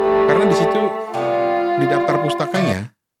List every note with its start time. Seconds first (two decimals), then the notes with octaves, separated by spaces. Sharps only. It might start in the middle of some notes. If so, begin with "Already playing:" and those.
Already playing: G3 A3 D4 G4 B4
1.13 C3 G3 B3 F4
2.54 D3 F3 A3